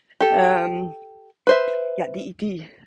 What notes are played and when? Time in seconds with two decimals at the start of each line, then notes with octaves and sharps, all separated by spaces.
0.20 G4 A4
1.47 B4 C5 E5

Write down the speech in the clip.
um, ja, die, die